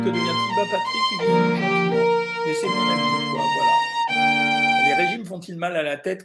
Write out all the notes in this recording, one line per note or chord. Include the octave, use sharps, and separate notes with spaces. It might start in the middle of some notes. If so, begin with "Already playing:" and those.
Already playing: A#2 G3 A#3
C6
A#5
C6
D3 F3 A#3 A#4
G4
A#4
D3 A#3 C6
A#5
D3 A#3 G5